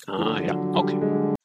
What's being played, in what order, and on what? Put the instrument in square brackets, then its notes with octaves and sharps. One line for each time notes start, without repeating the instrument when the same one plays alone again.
[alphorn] D3 [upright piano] F3
[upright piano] F#3
G3
G#3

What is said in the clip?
Ah ja, okay.